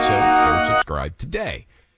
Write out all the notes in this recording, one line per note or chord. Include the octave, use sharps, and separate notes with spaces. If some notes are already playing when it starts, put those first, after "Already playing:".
Already playing: A#3 D#4 F#4
D#5 F#5